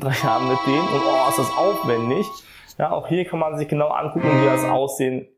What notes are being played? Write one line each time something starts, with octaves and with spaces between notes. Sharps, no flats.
E4 F5 G5 B5 C#6
C3 D#4